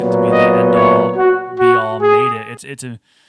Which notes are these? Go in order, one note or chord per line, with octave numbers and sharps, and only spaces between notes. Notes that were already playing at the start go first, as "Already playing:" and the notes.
Already playing: A#2 F#3 B3
D#5
C#5
F#4
F#4
G#4